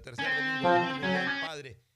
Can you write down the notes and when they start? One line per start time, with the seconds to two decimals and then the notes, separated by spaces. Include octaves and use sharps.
0.19 C#4
0.25 C4
0.64 F3
1.03 F#3 C#4
1.15 C4
1.27 C#4